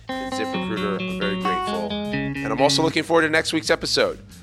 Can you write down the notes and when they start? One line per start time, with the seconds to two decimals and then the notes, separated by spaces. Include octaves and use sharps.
0.09 C4
0.32 C4
0.54 F#3
0.77 F#3
1.00 F#3
1.22 F#3
1.45 F#4
1.67 G#3
1.90 G#3
2.13 C#3
2.35 C#3
2.59 C#3